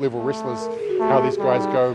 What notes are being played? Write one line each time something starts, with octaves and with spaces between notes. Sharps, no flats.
A3
A#4
A4
G#4
F#4
A3 G4
G4
G#4
G3 A4
D#4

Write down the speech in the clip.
level wrestlers how these guys go.